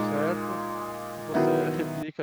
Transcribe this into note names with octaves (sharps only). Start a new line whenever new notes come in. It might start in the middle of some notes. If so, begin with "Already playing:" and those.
Already playing: A#2 G#3 D#4
D#3 F#3 B3 E4